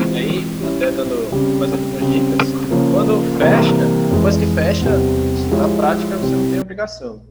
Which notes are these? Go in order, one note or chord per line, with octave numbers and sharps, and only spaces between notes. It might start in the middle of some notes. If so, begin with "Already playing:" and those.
Already playing: E3 G#3 C4 F4 C5
G3 C#4 E4
C#3 G3 C4
C#3 G3 C4
C#3 F3 A#3 C#4
C3 E3 G3 A#3
F2 E3 G#3
E2 C3 G3
F3 G#3 E4 G4 C#5
C3 G3 C4 E4 G4